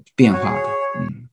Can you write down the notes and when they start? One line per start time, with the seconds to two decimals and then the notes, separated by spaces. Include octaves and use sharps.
0.22 F#4
0.33 C#5
0.44 G#4
0.55 C#5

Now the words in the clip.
变化的，嗯。